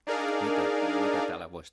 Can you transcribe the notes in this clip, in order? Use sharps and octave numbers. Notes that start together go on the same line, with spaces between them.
D4 D#4 G#4 A#4 D5 F5